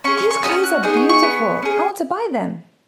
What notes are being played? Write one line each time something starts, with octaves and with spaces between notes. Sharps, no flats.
C#4 G#4 C#6
C#6
C#6
C#4 F#4 D#6
F#6
B3 D#4 G#4 D#6
C#6
C#6
B3 G#4
C#4 G#4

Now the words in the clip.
these clothes are beautiful. I want to buy them.